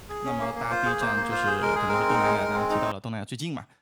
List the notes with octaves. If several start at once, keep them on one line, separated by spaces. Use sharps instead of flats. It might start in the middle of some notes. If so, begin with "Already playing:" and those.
G#4
C#4
A#3
A#3
F4 C5
G#4
A#3 C5
A#3
F4 C5
G#4
G#3 A#4
G#3 G#4
C4 A#4
D#4
G#3
G#3
C4
D#4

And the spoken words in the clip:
那么大家第一站就是可能是东南亚，刚刚提到了东南亚最近嘛，